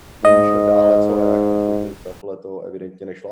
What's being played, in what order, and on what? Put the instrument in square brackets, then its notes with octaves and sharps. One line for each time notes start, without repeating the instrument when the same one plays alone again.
[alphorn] G#2 [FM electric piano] D#5